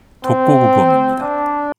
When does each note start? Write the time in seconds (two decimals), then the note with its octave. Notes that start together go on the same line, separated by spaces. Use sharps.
0.25 C4
1.22 D4